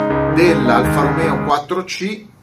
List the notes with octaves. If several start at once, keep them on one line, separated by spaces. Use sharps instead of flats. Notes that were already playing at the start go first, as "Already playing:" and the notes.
Already playing: C#3 G#3 D#4
C#2
D#3
G#3
D#4
D#2
C#3
G#3